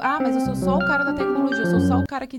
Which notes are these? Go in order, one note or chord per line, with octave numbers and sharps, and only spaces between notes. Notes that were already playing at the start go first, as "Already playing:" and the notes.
G5
C4
C2
F#3
F6
D4
G4
C#4
G6
F3
F#2